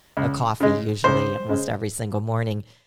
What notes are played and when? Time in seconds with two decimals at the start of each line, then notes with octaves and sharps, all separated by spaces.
0.17 C#2
0.60 C#3 G#3
1.04 C#2 C5
1.49 C#3 G#3